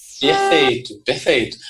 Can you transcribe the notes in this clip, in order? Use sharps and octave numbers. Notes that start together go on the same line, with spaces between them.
G4